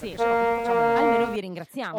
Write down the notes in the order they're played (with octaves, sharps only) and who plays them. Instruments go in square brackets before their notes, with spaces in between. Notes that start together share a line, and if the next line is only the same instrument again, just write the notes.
[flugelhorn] A#3
A#3